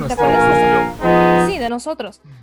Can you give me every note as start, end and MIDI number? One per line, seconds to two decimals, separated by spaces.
0.20 0.86 34
0.20 0.86 70
0.20 0.86 77
0.20 0.86 80
1.01 1.43 53
1.01 1.43 56
1.01 1.43 59
1.01 1.43 63